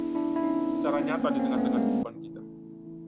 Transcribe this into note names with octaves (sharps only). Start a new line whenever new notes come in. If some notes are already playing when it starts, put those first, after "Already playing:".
Already playing: D4 E4
D4 E4
E4
C#4 D#4
B3 C#4
A#3 C4
C#4
A#3 C4
A3 B3
G#3 A#3